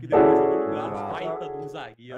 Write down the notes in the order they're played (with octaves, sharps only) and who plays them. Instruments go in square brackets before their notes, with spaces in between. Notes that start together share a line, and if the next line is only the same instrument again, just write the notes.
[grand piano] C#4 E4 F#4 G#4 A4 D5